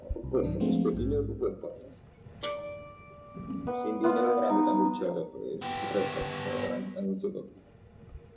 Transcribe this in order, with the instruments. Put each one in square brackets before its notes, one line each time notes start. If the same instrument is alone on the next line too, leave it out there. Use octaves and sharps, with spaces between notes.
[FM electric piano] C2
G#2 D#3 F#3 D4
F3 G#3 A3 B3 C4 F4
A#1 G#2
[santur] D5
B3
B3 F4
D#4
[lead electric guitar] B3 G4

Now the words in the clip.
Rukun terus dadi ini rukun terus. Sing dine ora ditanggung jawab, wis repot ora ditanggung jawab.